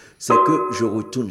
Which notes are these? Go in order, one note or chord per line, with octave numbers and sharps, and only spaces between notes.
F#4 A#4 D5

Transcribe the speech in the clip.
c'est que je retourne